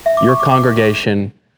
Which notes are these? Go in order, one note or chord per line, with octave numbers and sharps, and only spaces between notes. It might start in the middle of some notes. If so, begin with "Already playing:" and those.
E5
D6
C#6
D6
D6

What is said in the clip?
your congregation